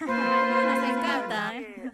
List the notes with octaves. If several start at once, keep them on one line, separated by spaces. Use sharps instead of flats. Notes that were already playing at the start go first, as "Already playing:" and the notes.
A#3 F4 B4 C5